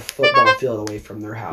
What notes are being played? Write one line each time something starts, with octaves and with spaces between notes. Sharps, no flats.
D5
C#5
C5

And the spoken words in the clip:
football field away from their house.